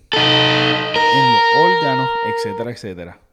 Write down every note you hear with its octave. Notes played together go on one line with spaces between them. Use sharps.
D#4 A4
A#4